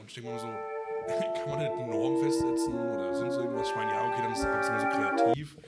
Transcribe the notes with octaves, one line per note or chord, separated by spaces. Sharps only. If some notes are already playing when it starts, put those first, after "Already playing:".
A4 D5 G5
F4 A4 E5 A5
E4 A#4 D5 A5
C#4 F4 C#5
G4 D5 A5
C#4 G4 D5 G5
E4 A#4 C#5 F5